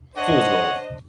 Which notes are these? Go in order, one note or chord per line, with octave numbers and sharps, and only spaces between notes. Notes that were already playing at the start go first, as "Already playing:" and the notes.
D4 C5 C#5 D#5 F#5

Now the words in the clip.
Fool's gold.